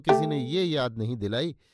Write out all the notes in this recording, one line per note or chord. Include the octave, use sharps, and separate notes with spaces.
A3 G4